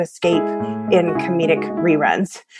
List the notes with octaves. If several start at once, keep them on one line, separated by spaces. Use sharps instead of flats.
A4
G#3 E4 G#4
A2
G#3
F#4
C#3 E4 G#4
G#3
D#4 F#4
G#3
E4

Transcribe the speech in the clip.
escape in comedic reruns.